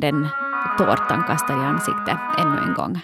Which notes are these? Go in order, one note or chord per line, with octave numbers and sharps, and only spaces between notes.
C#4
C#4
B3
G#3
F#3
G#3
B3
B3
G#3
B3
F#3
G#3
G#3
B3
D#4
G#3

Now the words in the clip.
den tårtan kastad i ansiktet ännu en gång.